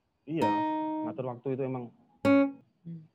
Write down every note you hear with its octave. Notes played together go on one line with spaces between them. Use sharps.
D#4
C#4